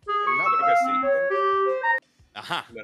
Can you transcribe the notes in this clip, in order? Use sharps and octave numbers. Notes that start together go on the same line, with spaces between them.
G#4
C#6
E6
F5
C4
C#5
G4
C5
A#5